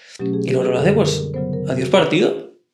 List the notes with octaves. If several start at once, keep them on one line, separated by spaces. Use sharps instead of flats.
B2 F#3 A3 C#4 G4
G#4
G4
G#4
F#2 D3 G3 A4
A#4
C#3 F#3 B3 C5
A#4
F#4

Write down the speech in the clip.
Y no lo hace, pues adiós partido.